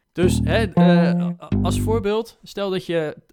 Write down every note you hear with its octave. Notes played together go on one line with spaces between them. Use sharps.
D#1
F3
G1